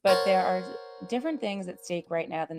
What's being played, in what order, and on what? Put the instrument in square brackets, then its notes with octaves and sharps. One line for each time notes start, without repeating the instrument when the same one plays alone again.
[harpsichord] A#4 C5 C#5 F#5 A5